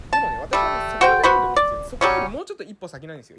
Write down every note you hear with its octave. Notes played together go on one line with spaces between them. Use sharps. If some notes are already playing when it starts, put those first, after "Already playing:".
A5
G3 A3
F#4 C5 G5
B3 F#4 C5 B5
D5
F#3 G3 C#4